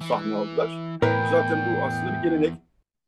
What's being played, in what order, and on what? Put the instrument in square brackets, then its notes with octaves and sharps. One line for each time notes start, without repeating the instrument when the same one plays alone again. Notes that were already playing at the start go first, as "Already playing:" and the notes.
[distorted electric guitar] E3
[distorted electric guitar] E2 [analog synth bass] A2 [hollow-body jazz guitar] A#4 B4 [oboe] G5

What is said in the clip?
sahne aldılar. Bu zaten bu aslında bir gelenek